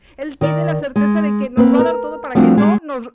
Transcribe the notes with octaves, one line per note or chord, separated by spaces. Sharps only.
D#3 A#4 D5
G#3
A#3 C4 B4
A#4
F3 G3 A3 C4 D4 F#4
G3 G#3